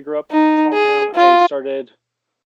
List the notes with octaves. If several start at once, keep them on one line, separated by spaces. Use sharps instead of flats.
D#4
G#4
F4